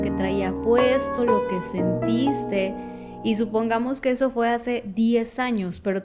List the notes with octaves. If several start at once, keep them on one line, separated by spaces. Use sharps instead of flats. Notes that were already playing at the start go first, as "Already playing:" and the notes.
Already playing: D#2 C#3 G3 D#5
C#5 C#6
B4 B5
B1 B2 A#3 D#4 D#5
E4 E5
G#4 G#5